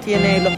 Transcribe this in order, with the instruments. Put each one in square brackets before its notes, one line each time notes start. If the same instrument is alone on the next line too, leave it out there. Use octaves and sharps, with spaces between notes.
[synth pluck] D2 C3 F3 [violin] F5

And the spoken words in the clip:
tiene los